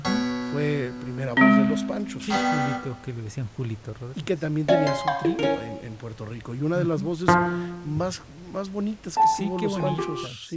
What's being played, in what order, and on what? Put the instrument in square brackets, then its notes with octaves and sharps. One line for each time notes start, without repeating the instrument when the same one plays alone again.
[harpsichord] B2 C#5
[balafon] G#3 C4
[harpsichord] D#3 G3 B3
[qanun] C#4 [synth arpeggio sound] C#5 D5 E5
[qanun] C6
[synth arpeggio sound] F5 B5 G6
E4
[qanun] C#4 A#4
[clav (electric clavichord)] F3
[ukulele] G5 A5
F4 G#5
F4 G4